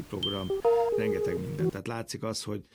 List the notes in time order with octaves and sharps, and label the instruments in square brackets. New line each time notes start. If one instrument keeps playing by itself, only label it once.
[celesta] G7
[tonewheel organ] G4
[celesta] A#4 [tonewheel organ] F5 A#5
[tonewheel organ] G#4
E3 F#4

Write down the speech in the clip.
program, rengeteg minden. Tehát látszik az, hogy,